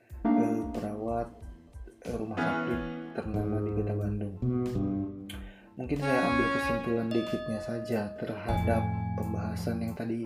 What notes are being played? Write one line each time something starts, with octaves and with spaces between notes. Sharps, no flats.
A3 A#3 D4 D#4 G4 F5
E3 B3 C#4 F6
G#2
B2
G2
C#4
D#5
F2 A2 G#5